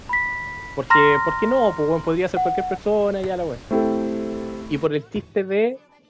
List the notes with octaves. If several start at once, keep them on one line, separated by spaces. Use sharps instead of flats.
B5 B6
A#5 C6 F6 A#6
F#5
A3 C4 E4 G4 A4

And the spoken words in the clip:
Porque, ¿por qué no? Pues, weón, podría ser cualquier persona, ya la weón. Y por el chiste de.